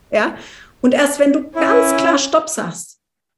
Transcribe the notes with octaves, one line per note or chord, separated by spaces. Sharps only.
C#4 E4